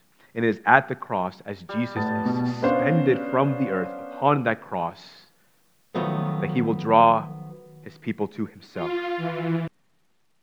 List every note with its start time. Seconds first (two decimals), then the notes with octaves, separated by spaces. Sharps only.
1.69 G3
1.96 A2 G3 B3 A5
2.25 B2
2.62 B3 C#4 D4 C5 F5
5.95 D#3 F3 F#3 A3 B3
8.74 F4
9.17 E3